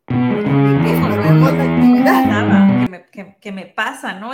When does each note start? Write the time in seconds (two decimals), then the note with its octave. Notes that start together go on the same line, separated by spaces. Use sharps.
0.10 B2
0.31 G#3
0.46 C#3
0.76 E2
1.02 G#2
1.24 D#3
1.40 E2
1.77 B3
1.98 C4
2.24 G#2
2.48 G3
2.69 B2